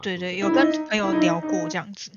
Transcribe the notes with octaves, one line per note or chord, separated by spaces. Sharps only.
E4
D#4
E4
D#4
D#4